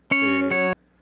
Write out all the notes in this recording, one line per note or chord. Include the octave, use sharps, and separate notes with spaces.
C#4 C#5
F#3 C#5